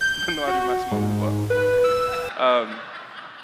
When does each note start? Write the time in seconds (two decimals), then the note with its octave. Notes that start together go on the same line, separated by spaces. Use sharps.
0.01 G6
0.47 F#4
0.91 G#2
1.50 B4
1.84 E6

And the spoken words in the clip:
men nå er det jo meg som har ordet. Um,